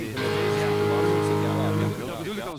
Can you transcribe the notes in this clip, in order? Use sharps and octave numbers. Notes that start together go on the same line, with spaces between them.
G#2 D#3 G#4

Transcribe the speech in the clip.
Nee, gelukkig. Deze ja, situatie gelukkig. Ja, ja, dat bedoel ik al.